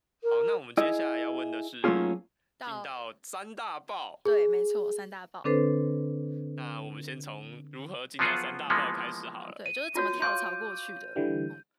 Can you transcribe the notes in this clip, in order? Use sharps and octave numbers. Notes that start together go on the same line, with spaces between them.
A#4
E4 G#4 D#5
F#3 A3 A#3 C#4 F4 G#4
G#4
D3 C4 D4 A4 B4 C5
F3 F#3 B3 F4 F#4 G#4
E3 F3 G#3 A#3 B3
D#7
F4 F#4 C#5
C#5 F5 C6 D6 G6
D3 E3 G3